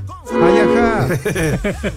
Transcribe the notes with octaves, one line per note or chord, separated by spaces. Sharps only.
A#3 C#4 F4 G#4 B4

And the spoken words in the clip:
Ay, ajá.